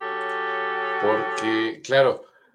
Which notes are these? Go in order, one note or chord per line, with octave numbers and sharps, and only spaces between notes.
F#3 C#4 G4 A4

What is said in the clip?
Porque, claro,